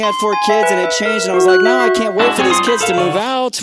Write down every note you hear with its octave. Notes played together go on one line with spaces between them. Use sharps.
C6
G#5
E5
B4
E5
A#4
F#4
F#6
E5
F#4
G#3 D4 E4 F#4
G3 C4 G#4 C#5
F4 C6 D#6
B5 G6
A4 A#4 F5
D3 F#3 D5 C#6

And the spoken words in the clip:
had four kids and it changed and I was like, now I can't wait for these kids to move out.